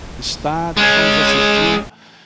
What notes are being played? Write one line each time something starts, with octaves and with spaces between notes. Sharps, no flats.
G#3 C#4